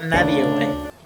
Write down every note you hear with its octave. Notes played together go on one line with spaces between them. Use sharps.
D2 C#3 D4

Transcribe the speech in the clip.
Nadie, güey.